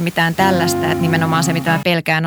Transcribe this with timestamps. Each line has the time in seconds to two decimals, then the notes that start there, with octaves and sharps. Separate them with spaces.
0.38 D2 G2 C4 F4
1.33 C#3 A#3
1.66 C#3 G3